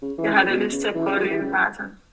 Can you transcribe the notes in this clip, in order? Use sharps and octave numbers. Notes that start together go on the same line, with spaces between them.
C#3
E3
C#3
B2
C#3
E3
C#3
F#3
E3
C#3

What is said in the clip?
jeg har da lyst til at prøve at løbe maraton.